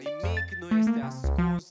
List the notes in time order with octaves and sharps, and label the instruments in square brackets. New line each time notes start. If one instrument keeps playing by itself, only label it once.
[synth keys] D5
F2
A6
A3
A#3
C3
C#2
F3